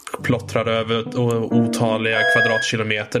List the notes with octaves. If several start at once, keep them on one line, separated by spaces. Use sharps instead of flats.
G2 D3
D3 B3
A#3 D4 E4
B4 E5 F5 G#6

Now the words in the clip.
plottrade över otaliga kvadratkilometer.